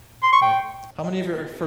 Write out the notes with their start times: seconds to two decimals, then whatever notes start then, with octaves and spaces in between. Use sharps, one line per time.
0.23 C6
0.32 C#6
0.42 G5